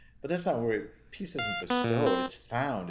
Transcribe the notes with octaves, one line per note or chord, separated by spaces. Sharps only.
F5
B3
A#2
C4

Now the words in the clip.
but that's not where it, peace isn't bestowed. It's found.